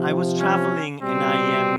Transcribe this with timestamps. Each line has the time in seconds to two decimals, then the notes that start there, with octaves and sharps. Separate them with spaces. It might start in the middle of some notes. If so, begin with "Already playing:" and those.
Already playing: C3 F3
0.39 C#4
1.01 B2 G3 C4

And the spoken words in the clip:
I was traveling and I,